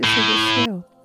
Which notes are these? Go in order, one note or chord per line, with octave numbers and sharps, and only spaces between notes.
A2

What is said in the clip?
ese deseo?